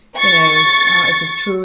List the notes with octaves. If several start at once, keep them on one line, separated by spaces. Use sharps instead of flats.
C#6 A6